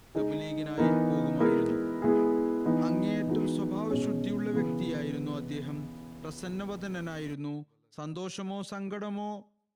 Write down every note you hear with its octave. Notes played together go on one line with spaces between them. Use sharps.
G#3 D#4 G#4
E3 B3 D#4 A#4
G#3 B3 E4 A#4
G#3 B3 E4 G#4
E3 B3 D#4
E3 G#3 B3 D#4 F#4
B2 G#3 C#4 G#4
C#3 E3 B3